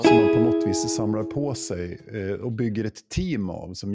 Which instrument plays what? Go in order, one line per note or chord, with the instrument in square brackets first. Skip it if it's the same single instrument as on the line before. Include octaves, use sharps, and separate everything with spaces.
[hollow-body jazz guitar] E4 G#4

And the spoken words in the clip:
Som man på något vis samlar på sig eh, och bygger ett team av som